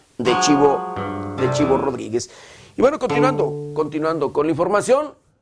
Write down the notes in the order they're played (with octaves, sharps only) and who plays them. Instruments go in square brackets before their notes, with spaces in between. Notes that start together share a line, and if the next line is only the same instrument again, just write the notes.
[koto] F3 F#3 G#3
[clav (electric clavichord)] G2
[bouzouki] C3 G3 A3
[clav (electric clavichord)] E2 [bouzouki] E3
[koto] D3